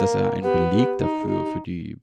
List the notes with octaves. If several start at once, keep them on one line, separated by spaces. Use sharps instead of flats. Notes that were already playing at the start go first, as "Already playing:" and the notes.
Already playing: A#3 A#4
B3 G4
G4
D#4
G#4
D#4 G4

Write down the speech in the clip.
das ja ein Beleg dafür, für die